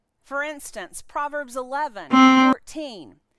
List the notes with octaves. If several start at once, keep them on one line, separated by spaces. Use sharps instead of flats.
C4